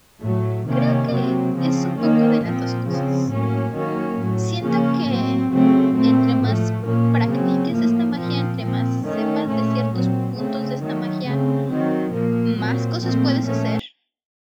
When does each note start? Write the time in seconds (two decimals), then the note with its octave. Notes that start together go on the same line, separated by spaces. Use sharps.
0.21 A2 F#3 A3
0.65 C3 D#3 A#3 C#4
1.10 C3 F#3 C4
1.53 C#3 F3 C4
1.98 D#3 A#3 C#4
2.42 A#2 F3 C4
2.86 C#3 F3 C4
3.30 A2 F#3 A#3 C#4
3.74 D#3 F#3 A#3 C#4
4.19 A2 F#3 A3
4.62 C#3 F3 A#3 C#4
5.07 A2 F#3 C4
5.51 C#3 F#3 A3 C4
5.95 A#2 A3 C4
6.39 A2 F3 A3
6.83 A#2 F3 A#3 C#4
7.27 C#3 F#3 C4
7.71 A2 F3 A#3
8.16 A#2 F3 C4
8.60 A#2 F3 C4
9.04 D#3 A3 C#4
9.47 A#2 A3 C#4
9.92 A#2 F#3 C4
10.36 C#3 A3 C4
10.80 D#3 F#3 A3
11.24 C#3 A3 C4
11.68 D#3 F#3 C4
12.13 A#2 F3 A#3
12.57 A#2 F#3 C4
13.01 A#2 F3 A3 C4
13.45 A#2 A3 C#4